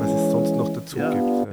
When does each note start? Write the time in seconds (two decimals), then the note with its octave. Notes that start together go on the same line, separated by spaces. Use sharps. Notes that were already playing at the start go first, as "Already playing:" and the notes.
Already playing: E3 G#3 C#4
0.97 G3 B3 D4 F4